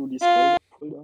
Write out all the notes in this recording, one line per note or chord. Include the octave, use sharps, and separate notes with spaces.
F4